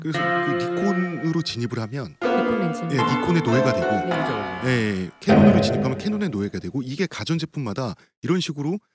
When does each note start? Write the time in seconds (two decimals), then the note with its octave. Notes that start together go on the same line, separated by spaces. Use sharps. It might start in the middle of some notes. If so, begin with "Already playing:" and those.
0.14 F3 E6 A#6
2.21 A#3 B3 F4
2.98 B2 A4 C6
3.48 A3 C5
3.82 F#4
4.11 C2
5.29 C2 A2 D3 G#3